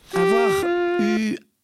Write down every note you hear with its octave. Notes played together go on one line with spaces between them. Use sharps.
G4
F4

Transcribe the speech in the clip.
Avoir eu